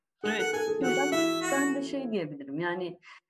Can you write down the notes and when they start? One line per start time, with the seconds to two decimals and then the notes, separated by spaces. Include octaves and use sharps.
0.24 G#4 F#5
0.39 A4 F#5
0.53 A4 G#5
0.68 G#4
0.83 F#4 F#5
1.12 E4 E5
1.42 F#4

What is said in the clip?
Evet. Ya ben, ben de şey diyebilirim yani